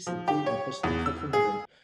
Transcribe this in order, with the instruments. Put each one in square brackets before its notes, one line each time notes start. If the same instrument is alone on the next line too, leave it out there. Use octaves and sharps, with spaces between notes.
[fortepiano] F3
G4
C#5
E2
E6
G#4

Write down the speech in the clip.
c'était une approche très très nouvelle.